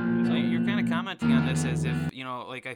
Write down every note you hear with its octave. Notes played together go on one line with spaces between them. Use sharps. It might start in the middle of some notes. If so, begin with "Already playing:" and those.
Already playing: B1 A#2 F3
B3
F2 D#3 A#3
B3
B3
B3